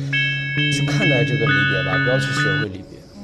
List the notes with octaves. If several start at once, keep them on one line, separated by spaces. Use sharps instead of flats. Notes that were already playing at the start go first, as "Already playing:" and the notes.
Already playing: C#3
G#6 C#7 E7 G7
D3 G#6 C#7 E7 G7
C#3
D3
C#3 G#6 C#7 E7 G7
C#3 D#6 F#6 A6
C#3 D#6 F#6 A6
D3 D#6 F#6 A6